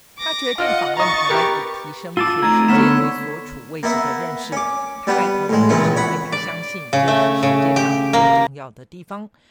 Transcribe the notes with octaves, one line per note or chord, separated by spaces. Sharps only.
D6 A#6
F4 D#5 F#5 F6
D#5 A#5 C#6 A6
G4 A#4 B4
F4 A5 D6 E6
A3 C4 D#4 A#5 G#6
D3 B3 C#5 F6 B6 E7
A#3 B3 E5
C#4 D6
G3 B3 B4
A2 G#3
C#2 A#2 E3 C#4 F4
C#5 F#5 B5
D5
C#3
A3
C#3
G4
A#3